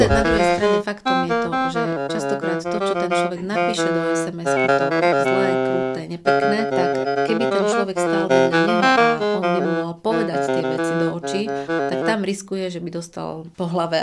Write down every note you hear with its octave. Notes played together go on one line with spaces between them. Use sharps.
C#3
E3
F3
G#3
C4
A#3
C4
A#3
E3
C#3
E3
C#3
E3
F3
G3
F3
F3
F3
E3
C#3
C3
C#3
C#3
E3
F3
C#3
C3
C#3
C#3
C#3
C3
C#3
C3
C#3
C#3
E3
C3
G3
G#3
A#3
F3
E3
C3
E3
F3
C4
A#3
G#3
F3
C#3
E3
E3
C#3
C3
C3
E3
C#3
C#3
E3
C#3
C3
E3